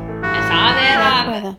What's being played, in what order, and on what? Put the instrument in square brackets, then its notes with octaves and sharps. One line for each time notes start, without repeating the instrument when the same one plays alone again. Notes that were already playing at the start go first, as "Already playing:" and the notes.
Already playing: [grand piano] A1 E3
A3
[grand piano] G2 [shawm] F#4
[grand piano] A1
E3
[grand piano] F#2 [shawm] F#4
[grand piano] B3 [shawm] G4
[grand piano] F#2 [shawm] E4
[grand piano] E3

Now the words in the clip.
En það er að það?